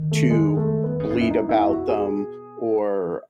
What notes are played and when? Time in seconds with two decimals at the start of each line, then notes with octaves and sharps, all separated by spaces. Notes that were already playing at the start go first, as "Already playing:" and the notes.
Already playing: D#3
0.11 A3
0.30 G#3
0.57 A3
0.84 B3
1.00 C#3
1.10 B2 C#4
1.21 E4
1.30 D#4
1.49 E4
1.69 F#4
1.89 G#4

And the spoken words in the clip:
to bleat about them or